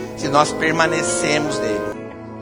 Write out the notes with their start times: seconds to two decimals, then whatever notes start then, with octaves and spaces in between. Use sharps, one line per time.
0.18 D#3 G#3 C4
0.81 A#2 A#3 F4 C5
1.43 A#2 G#3 D#4 C5